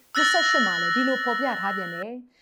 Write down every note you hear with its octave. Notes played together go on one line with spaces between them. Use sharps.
E6 F#6 A6 A#6 F#7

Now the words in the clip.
28မှာလည်းဒီလိုဖော်ပြထားပြန်တယ်။